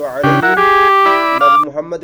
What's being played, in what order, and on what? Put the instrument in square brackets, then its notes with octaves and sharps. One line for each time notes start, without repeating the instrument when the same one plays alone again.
[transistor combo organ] C#3 D4 G4
[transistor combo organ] E4 A#4 [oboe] F#5
[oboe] G4 [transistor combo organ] G#4
[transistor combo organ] E4 D5 B5
[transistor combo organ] F5 [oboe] D6